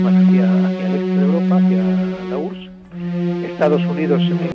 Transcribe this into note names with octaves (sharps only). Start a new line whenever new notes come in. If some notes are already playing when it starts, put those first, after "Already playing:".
Already playing: F#3
F#3
F3
E3